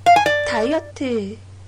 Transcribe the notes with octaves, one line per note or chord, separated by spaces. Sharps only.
F5
G#5
D5